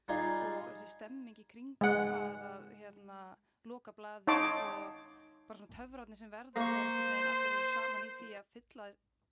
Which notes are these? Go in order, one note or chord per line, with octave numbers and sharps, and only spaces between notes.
G3 D#4 F4 G#4
G#3 F#5
D#4 C#5 A5 C6 D6
A#3 C5 C#6